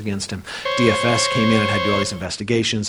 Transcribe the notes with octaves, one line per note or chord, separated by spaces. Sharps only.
C5 C#5